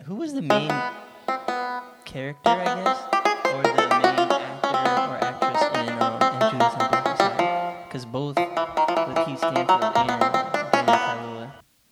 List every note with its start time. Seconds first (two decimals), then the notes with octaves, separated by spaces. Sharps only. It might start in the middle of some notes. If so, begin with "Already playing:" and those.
0.50 G#3
0.70 B3
1.28 C4
1.48 B3
2.46 A#3
2.66 B3
2.86 C4
3.13 G4
3.25 G#4
3.45 C5
3.65 A#4
3.78 A4
3.91 G4
4.04 F#4
4.18 F4
4.30 C#4
4.64 C#4
4.74 C4
4.85 B3
4.97 C4
5.22 B3
5.42 C4
5.54 D#4
5.61 D4
5.74 D#4
5.88 D4
6.01 C4
6.21 C4
6.41 A3
6.60 A#3
6.80 C4
6.93 C4
7.06 C#4
7.20 G3
7.39 F3
8.37 F3
8.57 E3
8.77 D#3
8.88 F3
8.97 E3
9.16 E3
9.42 E3
9.56 F3
9.69 F#3
9.82 A3
9.95 A#3
10.09 B3
10.21 C4
10.34 C4
10.54 D4
10.73 C#4
10.88 A#3
10.93 B3